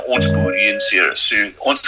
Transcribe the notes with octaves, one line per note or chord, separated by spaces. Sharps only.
F#2 D#3 G#3 C#5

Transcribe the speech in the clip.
ons boer hier in Ceres. So ons